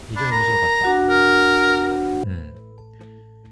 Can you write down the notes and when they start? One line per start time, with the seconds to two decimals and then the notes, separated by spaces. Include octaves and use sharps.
0.16 D4 B5
0.32 A#4 A#5
0.83 D4 F#4 F#5
1.10 A#4